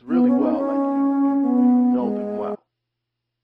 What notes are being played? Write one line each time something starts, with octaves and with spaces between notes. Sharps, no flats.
B3
C#4
D#4
C#4
B3
G#3